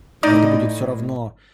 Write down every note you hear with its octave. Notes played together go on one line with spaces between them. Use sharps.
A2 D#4 D5 D#5